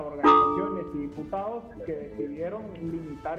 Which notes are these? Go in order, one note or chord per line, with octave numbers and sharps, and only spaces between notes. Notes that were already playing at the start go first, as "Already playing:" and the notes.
D4 F4 A4 A#5 D6 D#6